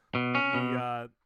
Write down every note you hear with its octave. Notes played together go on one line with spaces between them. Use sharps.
B2
C#4
B2